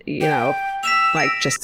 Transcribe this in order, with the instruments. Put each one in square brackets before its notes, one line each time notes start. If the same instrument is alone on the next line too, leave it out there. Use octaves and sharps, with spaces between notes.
[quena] G5
[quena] E6 [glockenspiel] B6 E7 F7
[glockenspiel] A#6 D7